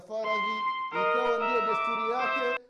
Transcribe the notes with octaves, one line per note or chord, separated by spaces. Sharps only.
C6
A#4 D#5
E5 A#5
D6
C5 E5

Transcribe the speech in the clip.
faradhi ikawa ndiyo desturi yake